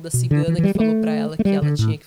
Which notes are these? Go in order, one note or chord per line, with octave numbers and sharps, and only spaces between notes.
B2
D3
E3
E3
G3
G3
A3
A3
G3
D3
A2